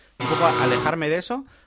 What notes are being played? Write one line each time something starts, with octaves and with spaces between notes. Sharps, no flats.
B2 D#3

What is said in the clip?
Un poco alejarme de eso,